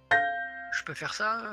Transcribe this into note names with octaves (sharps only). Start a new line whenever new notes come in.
F5 G6 A#6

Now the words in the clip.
je peux faire ça.